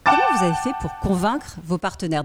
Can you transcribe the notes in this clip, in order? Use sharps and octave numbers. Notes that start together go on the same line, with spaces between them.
F#5 G5 A5 D6 A6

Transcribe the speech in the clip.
Comment vous avez fait pour convaincre vos partenaires?